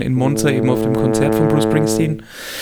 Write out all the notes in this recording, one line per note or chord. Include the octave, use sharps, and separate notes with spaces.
A2